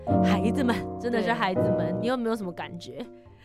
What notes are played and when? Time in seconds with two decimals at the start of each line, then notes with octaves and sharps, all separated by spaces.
0.07 F#1 F#2 D#3 F#3 D5 F5
1.55 B1 A#2 F3 B4 D#5